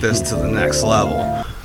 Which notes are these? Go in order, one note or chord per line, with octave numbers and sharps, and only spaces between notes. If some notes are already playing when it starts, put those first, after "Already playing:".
D2 E5
D3 A3 C4 E4 D5
D2 C5
D3 A3 C4 E4 E5
E5
A2 F5